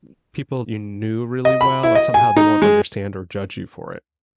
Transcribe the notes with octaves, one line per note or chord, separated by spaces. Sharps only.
D#5
B5
E4
D#5
G#5
D#4
G#3